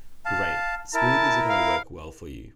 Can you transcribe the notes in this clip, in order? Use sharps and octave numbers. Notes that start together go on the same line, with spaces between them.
F5 A5
E4 A#4 A5
F5